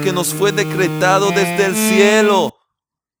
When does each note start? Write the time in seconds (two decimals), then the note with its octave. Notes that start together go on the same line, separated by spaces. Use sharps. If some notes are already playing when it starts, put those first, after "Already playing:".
Already playing: D3
0.30 D#3
1.26 F3
1.73 A3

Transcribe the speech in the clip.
que nos fue decretado desde el cielo.